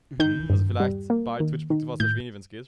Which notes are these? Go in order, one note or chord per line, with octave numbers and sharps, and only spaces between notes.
D#3 G6
G2
G3
A#3
D#3
D#3
A2 G6